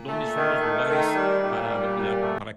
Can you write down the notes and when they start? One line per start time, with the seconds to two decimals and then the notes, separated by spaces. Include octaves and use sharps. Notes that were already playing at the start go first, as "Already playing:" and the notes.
Already playing: A#2
0.08 A3
0.35 D#3
0.63 A3
0.89 D#3
1.16 G3
1.43 A#2
1.69 G3
1.96 A#2
2.23 A3